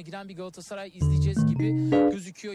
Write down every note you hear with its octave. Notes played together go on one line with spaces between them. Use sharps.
E2 D3
A2 D#3 A3
C3 D#4
D4 G#4 B4 D5 F5